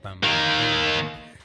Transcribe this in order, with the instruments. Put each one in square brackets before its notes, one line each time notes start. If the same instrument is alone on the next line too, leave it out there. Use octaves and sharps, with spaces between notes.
[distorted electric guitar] D#3 A#3